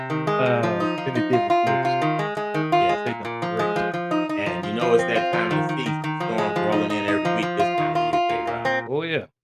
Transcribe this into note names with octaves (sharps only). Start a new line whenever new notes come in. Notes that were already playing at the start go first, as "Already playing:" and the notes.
Already playing: C3
D#3
G#3
C3
F3
D#4
F3
D#4
F4
F4
C3
F4
D#3
G#3
G#3
D#3
F4
G#3
A#2
A#2
F3
G#3
F3
F3
D#4
D#4
F3
F3
F3
C4
F4
F3
D#3
D#3
D#3
D#3
F3
G#3
F3
D#4
D#4
D#4
F3
F3
F4
D#3
F4
F4
A#2
A#2
C4